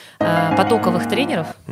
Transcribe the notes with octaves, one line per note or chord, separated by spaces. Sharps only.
G#2 D#5
F5
G#2 G#5
F#5
A#3
F3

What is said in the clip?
э, потоковых тренеров.